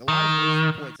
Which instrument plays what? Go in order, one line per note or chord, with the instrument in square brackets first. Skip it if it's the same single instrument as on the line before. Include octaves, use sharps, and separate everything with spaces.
[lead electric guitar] D#3